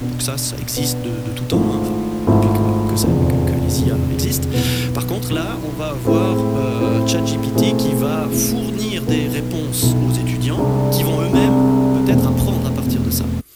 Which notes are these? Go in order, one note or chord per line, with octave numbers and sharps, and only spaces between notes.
B2 B3 D4
B2 B3 D4
G#1 G#2 F3 A3 E4
G#1 G#2 F3 A3 E4
F1 E2 D3 F3 G#3
F1 E2 D3 F3 G#3
B1 B2 B3 E4
B1 B2 B3 E4
A2 G#3 C4 E4
A2 G#3 C4 E4
B2 A3 C4 E4 G#4
B2 A3 C4 E4 G#4
B1 B2 B3 E4 A4
B1 B2 B3 E4 A4
C2 C3 G#3 D4
C2 C3 G#3 D4
E1 E2 B2 A3 C4
E1 E2 B2 A3 C4